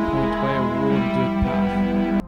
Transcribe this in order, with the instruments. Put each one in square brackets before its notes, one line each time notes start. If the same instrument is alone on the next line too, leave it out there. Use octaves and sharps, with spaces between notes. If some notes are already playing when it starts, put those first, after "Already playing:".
Already playing: [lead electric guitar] G#3 [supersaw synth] E4
[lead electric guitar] G3 [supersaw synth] E4
[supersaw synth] B3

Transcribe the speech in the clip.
point by a worn dirt path.